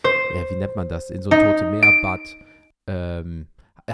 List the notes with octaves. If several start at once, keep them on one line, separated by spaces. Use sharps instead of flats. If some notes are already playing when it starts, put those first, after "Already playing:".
C5
D#4
D7